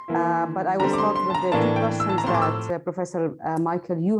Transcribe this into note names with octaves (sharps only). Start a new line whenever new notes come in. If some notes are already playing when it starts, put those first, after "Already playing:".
Already playing: C6
E3 A#3 E4
D3 G3 C4 A#5
D6
C6
C6
A5
A#5
A2 E3 A#3 D4 A5
G5
E6
A5
A#5
A2 F3 C4 C6
D6
E6